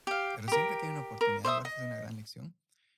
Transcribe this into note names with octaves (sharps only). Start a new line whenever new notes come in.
G4 F5
G4 A#4
A#4
C5 D5 E5 D#6
D#5